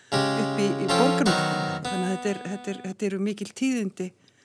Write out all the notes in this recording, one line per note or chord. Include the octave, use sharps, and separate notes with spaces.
C#3 G#3 G4
F3 C#4 F4 A4 G5
D#3 F#3 B3 F#4 C5 C#6
B3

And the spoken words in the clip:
upp í, í borgarmörkunum. sko. Þannig að þetta, er, þetta, er, þetta eru mikil tíðindi